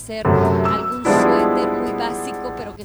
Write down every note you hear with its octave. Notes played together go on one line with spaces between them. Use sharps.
F#2 C3 F#3 A3
E6
F3 G3 G#3 B3 D4 E4